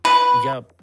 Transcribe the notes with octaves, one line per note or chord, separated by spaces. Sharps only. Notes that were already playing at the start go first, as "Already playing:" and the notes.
B4